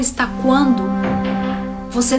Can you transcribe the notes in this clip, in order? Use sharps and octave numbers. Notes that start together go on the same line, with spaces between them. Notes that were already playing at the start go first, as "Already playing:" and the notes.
G3 C4